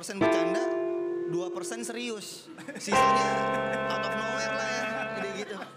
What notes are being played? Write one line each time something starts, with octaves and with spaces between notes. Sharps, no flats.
E4 F4 G4 A4
C#2 A3 G4 A#4 C5